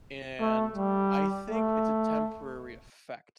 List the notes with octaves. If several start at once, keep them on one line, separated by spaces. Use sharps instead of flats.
A3
G3
A3